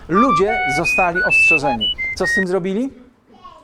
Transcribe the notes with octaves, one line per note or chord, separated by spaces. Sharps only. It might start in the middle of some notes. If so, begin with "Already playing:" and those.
D6
D6
F#5
D#7
F#6
E7
G#5
F#7
C7
A#6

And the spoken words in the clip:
Ludzie zostali ostrzeżeni. Co z tym zrobili?